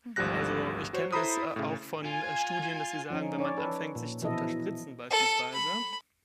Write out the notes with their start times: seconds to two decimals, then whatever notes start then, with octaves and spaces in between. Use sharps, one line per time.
0.16 G#1 D2 F3 G3 F#6 A#6
0.93 F#4 C5 C#5
1.13 E4 A4 C5 A#5 B5 D#6
1.56 A2 C#3
2.05 F4 G#5
3.10 F3 C#4 D#4
3.38 C#4 C#5 D5
3.58 A4 B4
3.95 A#2
4.22 B2 E3 F3 E4 A4 D#5
5.11 A4
5.52 B5